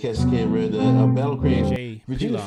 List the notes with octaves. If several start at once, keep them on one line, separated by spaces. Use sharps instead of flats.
E2 C3 F#3 B3
B2 A3 C4
E2 D3 G3 C4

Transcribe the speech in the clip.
Cash Cam read that. Uh, Battle Crane. Jay Virginia Pilon.